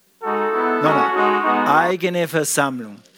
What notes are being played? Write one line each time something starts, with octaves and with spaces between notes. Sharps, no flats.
G#3 D#4 F#4 A4
B3 E4
G#3 C#4 F#4
G#3 D#4 F#4
G#3 B3 D#4 F#4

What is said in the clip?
nochmal, eigene Versammlung.